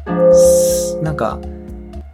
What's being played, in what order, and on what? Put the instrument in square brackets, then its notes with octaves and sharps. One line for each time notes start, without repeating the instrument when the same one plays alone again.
[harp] G#2 F3 D4 G#4